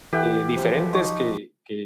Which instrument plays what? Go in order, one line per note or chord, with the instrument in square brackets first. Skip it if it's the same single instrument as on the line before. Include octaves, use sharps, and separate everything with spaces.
[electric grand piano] E3 A4 E5 [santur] G4 F#5 G5
[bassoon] C3 [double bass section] F3
[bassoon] D#4 [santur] C6 C#6